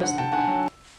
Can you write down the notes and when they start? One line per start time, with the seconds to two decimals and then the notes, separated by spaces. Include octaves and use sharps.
0.03 D3 F#5
0.18 D3 G5 A5
0.32 D3 F#5 G#5
0.47 F#3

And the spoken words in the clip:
besten.